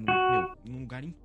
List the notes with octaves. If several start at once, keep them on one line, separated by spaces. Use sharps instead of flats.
F#4